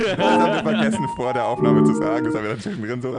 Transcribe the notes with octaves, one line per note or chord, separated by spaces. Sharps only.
A#3 D#4 G#4 C5 A5
A3
A#5
G#5
D#3 A3 D4 F#4 G4
D#4 A#4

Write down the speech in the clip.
das haben wir vergessen vor der Aufnahme zu sagen. Das haben wir dann zwischendrin so Ja.